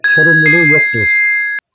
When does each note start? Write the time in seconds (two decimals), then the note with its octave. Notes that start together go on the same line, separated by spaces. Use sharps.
0.04 G#6
0.46 C7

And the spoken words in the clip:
sorumluluğu yoktur.